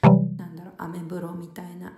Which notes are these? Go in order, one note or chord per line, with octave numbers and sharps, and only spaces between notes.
C3 E3 F#3 G3